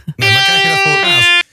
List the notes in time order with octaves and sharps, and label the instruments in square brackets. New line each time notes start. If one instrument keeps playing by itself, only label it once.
[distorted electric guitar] G4
F4